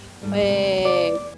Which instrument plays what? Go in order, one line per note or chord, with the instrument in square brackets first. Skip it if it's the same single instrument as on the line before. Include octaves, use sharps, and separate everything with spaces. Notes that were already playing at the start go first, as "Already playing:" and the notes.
[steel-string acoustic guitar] G#2 G3 A3
C3 G#3 A#4
[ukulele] D5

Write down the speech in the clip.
É,